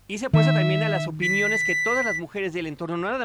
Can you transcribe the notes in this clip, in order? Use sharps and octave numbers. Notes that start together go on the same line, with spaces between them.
D#3 E5
B6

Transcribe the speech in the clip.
Y se apuesta también a las opiniones que todas las mujeres del entorno, no nada